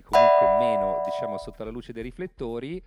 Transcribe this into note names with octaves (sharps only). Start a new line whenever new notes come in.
D5 E5 F#5 B5